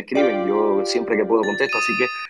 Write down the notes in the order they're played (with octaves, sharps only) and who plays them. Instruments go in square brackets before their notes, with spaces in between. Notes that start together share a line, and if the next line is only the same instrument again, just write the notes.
[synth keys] F4 G4 D5
[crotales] A6
D#6 D#7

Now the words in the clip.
escriben. Yo siempre que puedo contesto. Así que